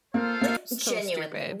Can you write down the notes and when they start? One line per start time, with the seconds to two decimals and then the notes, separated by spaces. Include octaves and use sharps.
0.14 A#3 F4 A4 C5 F5
0.41 A#3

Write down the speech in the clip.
Like So genuinely, stupid.